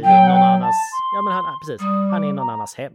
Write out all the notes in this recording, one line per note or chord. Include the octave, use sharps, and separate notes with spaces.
F#3 G5
F#5
G5
A5
C6
G3 D#6
D6
A#5